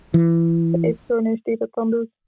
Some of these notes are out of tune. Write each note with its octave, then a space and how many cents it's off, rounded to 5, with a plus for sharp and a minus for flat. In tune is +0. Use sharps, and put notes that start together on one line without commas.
E3 +20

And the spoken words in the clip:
de eetstoornis die dat dan doet.